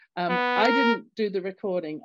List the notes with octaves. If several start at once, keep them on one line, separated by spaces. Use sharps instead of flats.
B3
A#4